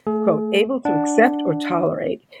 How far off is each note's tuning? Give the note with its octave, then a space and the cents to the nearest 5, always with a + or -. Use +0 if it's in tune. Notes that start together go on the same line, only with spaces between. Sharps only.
A3 +0 G#4 +40
D4 +0 F#5 +0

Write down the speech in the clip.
quote, able to accept or tolerate